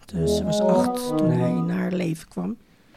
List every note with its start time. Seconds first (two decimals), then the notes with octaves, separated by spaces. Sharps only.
0.10 E2
0.26 G#3
0.42 G#3
0.58 F#3
0.74 B3
0.90 B3
1.06 D#3
1.22 B2
1.38 B3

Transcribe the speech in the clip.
Dus ze was acht toen hij naar haar leven kwam.